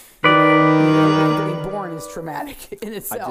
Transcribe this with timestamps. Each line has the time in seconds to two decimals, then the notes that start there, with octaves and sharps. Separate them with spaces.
0.24 D#3 B4 D5